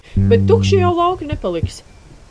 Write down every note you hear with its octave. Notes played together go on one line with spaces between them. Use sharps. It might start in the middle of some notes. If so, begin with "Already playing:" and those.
G2